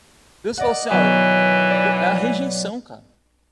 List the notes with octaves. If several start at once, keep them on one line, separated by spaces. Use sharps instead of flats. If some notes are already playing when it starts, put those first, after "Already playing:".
D5 D#5 F#5
B2 D#3 E3 F#3
D5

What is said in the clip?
Deus falou assim: ó, é a rejeição, cara.